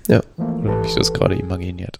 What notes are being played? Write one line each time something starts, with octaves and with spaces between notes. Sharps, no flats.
E3 F3 A3 A#3
G#1 E3 G4 A4 B4 A5
G#4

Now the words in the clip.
Ja. Oder habe ich das gerade imaginiert?